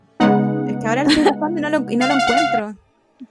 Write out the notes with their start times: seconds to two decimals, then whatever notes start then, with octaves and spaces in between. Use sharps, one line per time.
0.20 C#3 G#3 B3 D#4 F#5
2.01 F5
2.10 F#5
2.19 F5
2.27 F#5
2.37 F5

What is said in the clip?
Es que ahora lo estoy buscando y no lo, y no lo encuentro.